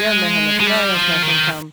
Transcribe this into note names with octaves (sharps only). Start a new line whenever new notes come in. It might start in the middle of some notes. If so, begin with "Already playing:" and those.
Already playing: G#3
G#3
G3
F3
D#3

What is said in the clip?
igen mig i henne för jag är en sån här som kan